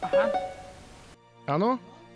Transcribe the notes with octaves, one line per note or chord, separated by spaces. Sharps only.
F#5
C#5
D5
F#5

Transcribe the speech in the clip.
Ага. Оно?